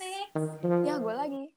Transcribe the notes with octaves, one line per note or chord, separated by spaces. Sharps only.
D#3
F3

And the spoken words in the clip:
Next. Ya, gue lagi.